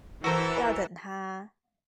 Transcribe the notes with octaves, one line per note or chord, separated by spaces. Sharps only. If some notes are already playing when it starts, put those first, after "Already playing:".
E3 E4 F#4 A4 A#4 C5